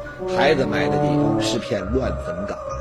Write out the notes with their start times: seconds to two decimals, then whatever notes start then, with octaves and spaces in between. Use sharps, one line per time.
0.19 F#3
0.61 D3
1.19 A2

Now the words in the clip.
孩子埋的地方是片乱坟岗，